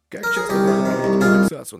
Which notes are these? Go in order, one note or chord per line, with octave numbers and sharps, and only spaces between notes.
A#4
G#4
C2 G4
C3
D#3
C2
C2 F4 G#4